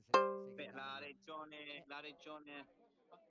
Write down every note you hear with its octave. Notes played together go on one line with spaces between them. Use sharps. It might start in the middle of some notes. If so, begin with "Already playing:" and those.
G3 C5